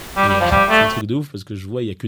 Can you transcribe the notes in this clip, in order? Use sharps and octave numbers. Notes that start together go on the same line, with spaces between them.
G3
G3
F3
G3
A3